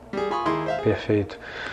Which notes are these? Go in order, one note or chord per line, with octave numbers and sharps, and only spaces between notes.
G3 G#4
F4 G#5 B5 C#6 D#6
D#2 E4 G#4 C6
C5 E5 F5
G#4